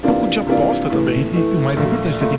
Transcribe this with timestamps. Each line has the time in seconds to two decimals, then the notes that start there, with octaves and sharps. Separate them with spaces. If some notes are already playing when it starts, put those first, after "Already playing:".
0.03 C3 E3 A#3 D4 F4
0.47 C3 E3 A#3 D4 F4
0.90 A2 E3 A3
1.33 A2 E3 A3
1.76 A#1 A#2 A3
2.20 A#2 A3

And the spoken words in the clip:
pouco de aposta também. E, e o mais importante, você tem